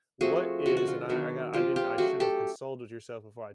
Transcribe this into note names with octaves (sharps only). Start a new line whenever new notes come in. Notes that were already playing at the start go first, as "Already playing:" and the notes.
F3 A3 C4 F#4 G#4
D3 F3 G#3 C#4 F#4
F#4
F4
D#3 F#3 B3 D4 F#4
F3 G#3 C4 F4 G4
F4 G4
F#3 A3 C#4 F#4 G#4
G4 A4